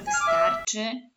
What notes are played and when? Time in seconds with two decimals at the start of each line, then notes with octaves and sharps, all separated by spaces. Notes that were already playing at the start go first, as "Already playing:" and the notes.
0.07 G#5
0.14 F6
0.21 D6
0.27 E5